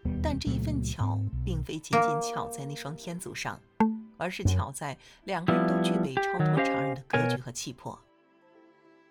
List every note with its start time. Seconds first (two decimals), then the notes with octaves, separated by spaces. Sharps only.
0.05 E1 D#2 G3 B3
0.46 C#2 A#2 F#3 A3
1.00 G#2 C4
1.33 B1
1.93 A#3
3.80 A3
4.45 F#2
5.48 F3 G3 B3 E4
6.17 G4
6.39 D#3 F#3
6.57 C#4 G4 C5 D#5 F5
7.13 B2 A#4 C#5 G#5